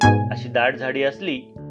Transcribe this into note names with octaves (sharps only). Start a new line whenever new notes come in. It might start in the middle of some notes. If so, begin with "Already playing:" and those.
G#2 B2 G#5